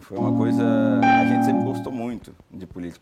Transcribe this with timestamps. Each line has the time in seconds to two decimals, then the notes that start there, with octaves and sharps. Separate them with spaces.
0.17 A#2 G3 A#3 C#4
1.02 G5